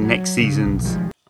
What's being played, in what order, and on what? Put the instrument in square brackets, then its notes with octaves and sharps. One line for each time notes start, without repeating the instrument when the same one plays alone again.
[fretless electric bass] F#3
C#3
B1
D#3 F3 G3 G#3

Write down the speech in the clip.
next season's